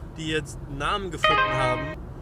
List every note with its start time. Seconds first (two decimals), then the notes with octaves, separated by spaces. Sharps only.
1.24 D#5
1.31 G#4
1.38 C5
1.44 D#4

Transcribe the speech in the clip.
die jetzt Namen gefunden haben